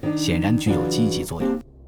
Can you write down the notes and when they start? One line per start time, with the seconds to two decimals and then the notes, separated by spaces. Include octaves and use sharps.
0.03 D#3 D4
0.66 C#3 E3 F#3 D4 F4
1.40 A#3 C4 D4 G4